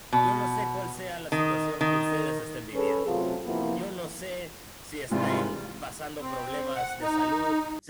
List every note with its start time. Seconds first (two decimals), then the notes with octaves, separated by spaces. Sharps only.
0.13 B2
1.32 D#3
1.81 D#3
2.74 C#4 G#4 A4 B4
3.07 C3 F#3 A3 C4 F4
3.45 C3 E3 F3 A#3 B3
5.11 G#2 C3 E3 G3 C4 F4
6.21 C4
6.76 F#5
7.02 D#4